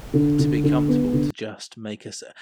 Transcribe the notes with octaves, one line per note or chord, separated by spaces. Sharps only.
D3
D3
D3
B3
D3